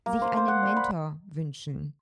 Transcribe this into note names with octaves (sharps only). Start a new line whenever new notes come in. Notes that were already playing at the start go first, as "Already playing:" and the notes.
A#3
C5
C5
F#5
D5
B5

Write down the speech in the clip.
sich einen Mentor wünschen.